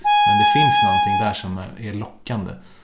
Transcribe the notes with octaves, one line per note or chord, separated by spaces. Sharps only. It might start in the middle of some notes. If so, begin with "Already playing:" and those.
G#5